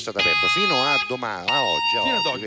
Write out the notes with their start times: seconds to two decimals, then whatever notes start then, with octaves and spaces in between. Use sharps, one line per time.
0.20 G#4
1.49 A#5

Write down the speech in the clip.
stato aperto, fino a domani, a oggi. a Fino ad oggi,